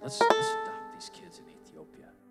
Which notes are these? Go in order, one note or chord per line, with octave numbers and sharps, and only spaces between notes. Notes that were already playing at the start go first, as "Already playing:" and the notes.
Already playing: G#3
A#4
A4